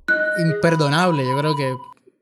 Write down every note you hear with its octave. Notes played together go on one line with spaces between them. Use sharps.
D#5 F#6
G#4
B5